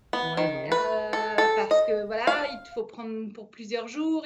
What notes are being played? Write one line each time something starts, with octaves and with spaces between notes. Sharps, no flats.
B3
D#3
B4
A4
A4
D#5
F5